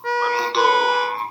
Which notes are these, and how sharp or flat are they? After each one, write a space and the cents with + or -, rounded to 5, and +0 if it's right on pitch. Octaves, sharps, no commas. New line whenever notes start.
B4 -40
B4 -10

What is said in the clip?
al mundo,